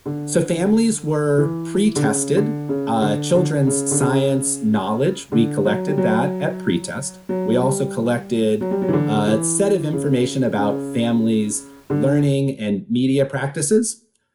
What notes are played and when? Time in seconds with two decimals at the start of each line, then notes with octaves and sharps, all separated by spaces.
0.06 D3
1.38 E3
1.96 D3
2.04 C#3
2.37 D3
2.69 C#3
3.01 D3
3.34 D3
3.67 C#3
3.91 D3
4.01 C#3
5.32 D3
5.65 F#3
5.87 G3
5.98 F#3
7.29 F#3
7.62 G3
8.61 F#3
8.71 G3
8.82 F#3
8.89 E3
8.93 D3
9.14 D3
9.27 E3
9.93 C#3
10.58 C#3
11.90 D3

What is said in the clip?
So families were pre tested. Uh, children's science knowledge, we collected that at pre test. We also collected a set of information about families' learning and media practices.